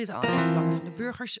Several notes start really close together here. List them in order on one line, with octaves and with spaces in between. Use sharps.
A#3 F3 C4 E3